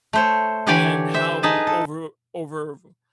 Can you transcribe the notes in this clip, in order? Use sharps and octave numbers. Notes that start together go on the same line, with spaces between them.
A3 C5 C#5
D3 E3 G4 C#5 D5 G#5
C5 E5
D#4 G#4 B4 A5
A4